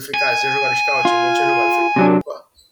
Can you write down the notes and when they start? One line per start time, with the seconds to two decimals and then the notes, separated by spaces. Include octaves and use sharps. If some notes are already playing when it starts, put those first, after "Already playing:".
0.14 G#5
1.05 F4
1.96 C3 F#3 D4